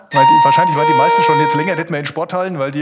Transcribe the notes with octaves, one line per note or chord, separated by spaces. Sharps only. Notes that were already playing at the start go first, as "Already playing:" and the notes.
A#5
A#4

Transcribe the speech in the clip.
Weil die, wahrscheinlich waren die meisten schon jetzt länger nicht mehr in Sporthallen, weil die